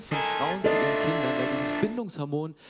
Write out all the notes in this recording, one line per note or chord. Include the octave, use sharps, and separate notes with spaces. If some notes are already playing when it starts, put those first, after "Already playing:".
A4 A#4 D#5 G#5
D4 F4 A4 D#5 E5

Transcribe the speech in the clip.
von Frauen zu ihren Kindern, weil dieses Bindungshormon